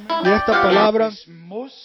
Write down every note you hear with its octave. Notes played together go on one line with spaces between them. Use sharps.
E4
D5 G5
F4 G4 C5 F5 F#5
F3 C4 G4 A4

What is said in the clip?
Y esta palabra,